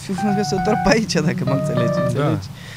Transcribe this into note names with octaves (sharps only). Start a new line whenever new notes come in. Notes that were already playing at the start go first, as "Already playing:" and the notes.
G5
D3 F#5
F3 F#5
G5
F#5
D#3
F#3
D3 D#5
F3 D5
D5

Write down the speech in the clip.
fiu vânzător pe aici, dacă mă înțelegi. Înțelegi?